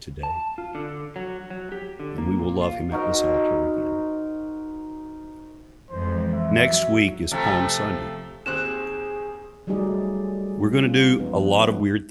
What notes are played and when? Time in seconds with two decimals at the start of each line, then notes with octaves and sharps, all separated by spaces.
0.23 A5
0.58 F4
0.75 D3
1.16 F#3
1.50 F#3
1.72 G4
2.00 D3
2.18 A#3
2.39 A#2
2.61 F4
2.92 D#4 F#4 A#4 C5
5.90 F2 E3 G#3 C5
6.34 E5
6.70 F#3
7.31 C3 F3 A3
8.46 D#2 C4 G#4 F#6 E7
9.67 F#3 G3 A3 D#4 G#4 D5
10.80 C#4 F4
11.19 F3 B3 D#4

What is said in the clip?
today. And we will love him at this altar again. Next week is Palm Sunday. We're going to do a lot of weird